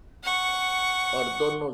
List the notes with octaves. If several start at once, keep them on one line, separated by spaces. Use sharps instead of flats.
F#5 C#6